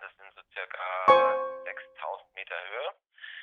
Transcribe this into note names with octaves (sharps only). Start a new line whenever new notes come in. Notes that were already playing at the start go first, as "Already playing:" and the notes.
C5 G#5 C#6